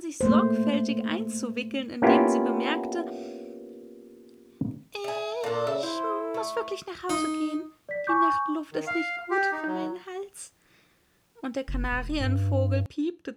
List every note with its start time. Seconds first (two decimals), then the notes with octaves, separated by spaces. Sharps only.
0.21 A3 A#3 C5
2.02 A#3 B3 C#4 E4 F4 G4
5.04 E5 G#5
5.44 A#2 A#3 D4
5.67 C#3 E5
5.83 E4 C5
6.34 A3
7.10 D#4
7.89 D5 B6
8.07 G#5 C#6 D6 G6
8.73 D#3
8.87 F5
9.30 G4
9.52 D#4
9.67 F#3
11.68 F#1
11.91 E1
12.20 G2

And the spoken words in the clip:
sich sorgfältig einzuwickeln, indem sie bemerkte, ich muss wirklich nach Hause gehen. Die Nachtluft ist nicht gut für meinen Hals. Und der Kanarienvogel piepte